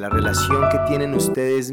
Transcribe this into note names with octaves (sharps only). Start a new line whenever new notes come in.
F#1 F#2 D3 E6
F#6
E6
D6
E5
E3 G3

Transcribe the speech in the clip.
la relación que tienen ustedes